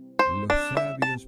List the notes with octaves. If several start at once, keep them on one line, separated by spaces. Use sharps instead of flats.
C5
D4
E5
A5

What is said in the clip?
los sabios